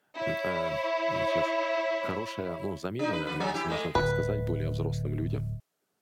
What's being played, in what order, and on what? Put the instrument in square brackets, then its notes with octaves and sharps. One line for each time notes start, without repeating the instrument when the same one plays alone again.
[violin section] E4 C#5
[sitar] D4 D#4
B4
F2 B4
F#3 C#4 G#4
E4 G4
G#3 A3 D#5
[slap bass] D1 D3 [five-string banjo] B4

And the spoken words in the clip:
а, сейчас, хорошая, ну, замена, наверное, если можно так сказать, более взрослым людям,